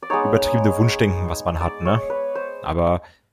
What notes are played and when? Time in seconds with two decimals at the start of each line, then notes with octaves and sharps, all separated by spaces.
0.02 D5
0.10 G#3 B3 D#4 C#5
1.61 D5
1.85 C#5
2.10 B4
2.35 C5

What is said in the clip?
übertriebene Wunschdenken, was man hat, ne? Aber,